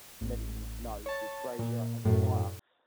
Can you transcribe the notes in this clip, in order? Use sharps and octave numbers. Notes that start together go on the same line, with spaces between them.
A1
C#5 A5
A#2
F#2 A2